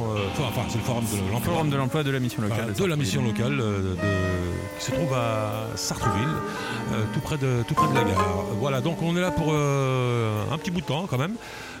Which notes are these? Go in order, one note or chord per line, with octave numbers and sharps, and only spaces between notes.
G2 A#2
G#3
E3 D#5
C4
E3 G#3 D4 D#4 G4
A#2 G#3 B4
G#2 A#3 C6
B3 A#4
G3 G#4 C6
D4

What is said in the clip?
euh, enfin c'est le forum de l'emploi. Forum de l'emploi de la mission locale. De la mission locale de- qui se trouve à Sartrouville, tout, près de, tout près de la gare. Voilà, donc on est là pour un petit bout de temps quand même.